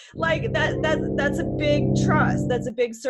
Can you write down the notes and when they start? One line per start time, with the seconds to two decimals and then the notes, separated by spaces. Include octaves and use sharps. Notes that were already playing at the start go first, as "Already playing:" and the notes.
0.15 G1 C2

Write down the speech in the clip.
Like that that that's a big trust. That's a big